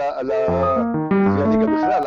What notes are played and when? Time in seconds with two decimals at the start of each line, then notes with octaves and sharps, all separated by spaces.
0.29 A4
0.48 F2
0.63 D#6
0.76 A#3
0.94 D#3
1.11 G3
1.26 G2
1.45 A3
1.67 D#4
1.83 F#5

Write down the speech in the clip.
על, על גביע הליגה בכלל.